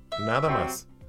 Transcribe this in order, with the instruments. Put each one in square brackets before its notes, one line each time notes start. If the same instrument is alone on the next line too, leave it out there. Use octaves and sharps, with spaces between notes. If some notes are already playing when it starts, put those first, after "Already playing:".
[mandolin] E5
[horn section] C3 F#3 C4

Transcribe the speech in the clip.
nada más.